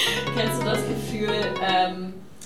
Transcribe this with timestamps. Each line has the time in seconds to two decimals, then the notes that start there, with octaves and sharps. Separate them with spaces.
0.06 C#2 A#4
0.16 B4
0.27 C#3 C#5
0.37 B4
0.46 F#3 E4
0.61 D#4
0.68 C#2
0.74 G#4
0.87 C#2
1.08 C#2
1.28 F#3 A#4
1.42 B4
1.49 F#3
1.56 C#5
1.68 E4 C#5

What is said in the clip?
kennst du das Gefühl, ähm,